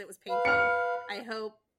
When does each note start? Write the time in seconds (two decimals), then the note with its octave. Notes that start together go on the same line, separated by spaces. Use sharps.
0.29 B4 F5
0.45 F6 C#7